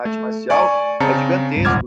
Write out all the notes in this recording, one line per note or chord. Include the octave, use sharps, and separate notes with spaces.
A3
D5 G#5 C#6
C#3 C4 A5 A#5 C#7
G#1 F3 F#5 D6 F6 G#6